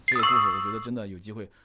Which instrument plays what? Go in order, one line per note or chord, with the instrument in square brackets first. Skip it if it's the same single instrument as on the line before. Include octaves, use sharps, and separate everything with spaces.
[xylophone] C7
A6
D#6
E6
C#6